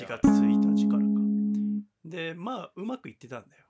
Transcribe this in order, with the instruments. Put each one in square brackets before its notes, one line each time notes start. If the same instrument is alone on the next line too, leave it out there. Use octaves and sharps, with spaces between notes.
[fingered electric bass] G#3 C#4